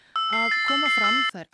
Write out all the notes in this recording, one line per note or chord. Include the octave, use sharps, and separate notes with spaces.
E6
C7
A6
E6
C7
E6